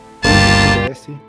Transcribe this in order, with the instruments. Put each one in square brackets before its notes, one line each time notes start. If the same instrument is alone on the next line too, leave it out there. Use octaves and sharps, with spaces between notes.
[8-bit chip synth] G1 A#3 [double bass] C#2 G2 [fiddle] F4 G4 [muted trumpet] A5